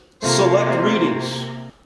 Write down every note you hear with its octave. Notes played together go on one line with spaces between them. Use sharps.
C3 A3 A#3 F4 C5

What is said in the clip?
select readings